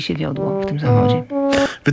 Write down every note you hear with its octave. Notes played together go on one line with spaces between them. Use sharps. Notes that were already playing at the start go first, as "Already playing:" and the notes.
G3
B3
C#4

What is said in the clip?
się wiodło w tym zawodzie. Wy